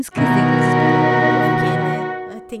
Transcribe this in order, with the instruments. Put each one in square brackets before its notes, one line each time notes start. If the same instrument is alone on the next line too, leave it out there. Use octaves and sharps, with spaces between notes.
[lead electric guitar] D#2 D#3 [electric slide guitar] B2 E4 [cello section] D#4 A#4 B4 [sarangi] F#4